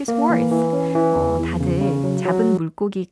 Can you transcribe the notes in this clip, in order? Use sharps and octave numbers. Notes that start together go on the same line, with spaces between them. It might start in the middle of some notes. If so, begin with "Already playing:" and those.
A#3
E3
E3
C#4
E3
E2
E2
C#3
C#3
F#3
F#3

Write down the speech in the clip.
is worth. 어, 다들 잡은 물고기